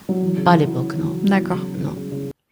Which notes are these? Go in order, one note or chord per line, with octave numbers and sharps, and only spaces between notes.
F#3
E3
C#3
C#3
E4
E4
E3
E3
B3
F#3
C#3
C#3
F#3
C#3
C#3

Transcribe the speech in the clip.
pas à l'époque, non. D'accord. Non.